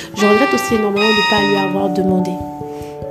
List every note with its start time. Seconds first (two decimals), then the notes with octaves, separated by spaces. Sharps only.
0.19 G4
0.97 A#5 D#6